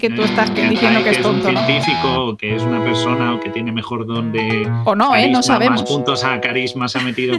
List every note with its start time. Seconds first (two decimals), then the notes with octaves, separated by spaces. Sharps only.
0.22 G3 F4
0.56 B3 E4
0.76 F#4 C5 C#5 F5
1.56 C3 A#3 E5
1.83 E2 G#5
2.50 A#2 E4 G#4 B4
4.15 D#3
4.38 A4
4.50 G#4
4.64 A#2
5.10 B2 F#5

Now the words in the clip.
que tú estás diciendo que, es tonto, es un científico, que es una persona o que tiene mejor don de... O no, ¿eh? No sabemos. Más puntos a carisma se ha metido